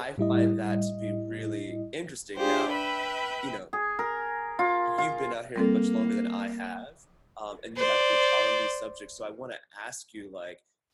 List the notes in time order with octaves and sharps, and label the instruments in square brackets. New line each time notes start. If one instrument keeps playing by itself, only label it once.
[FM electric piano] A2 G3 E4 D#5
[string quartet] D4 F4 G4 G#4 C5
B4 E5 G5 B5
[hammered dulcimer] G#4
A#4
F4
F4
[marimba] G3 C4 A4 [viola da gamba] A#3
[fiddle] C5 D5